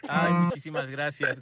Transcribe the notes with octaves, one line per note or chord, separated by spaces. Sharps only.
F3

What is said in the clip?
Ay, muchísimas gracias.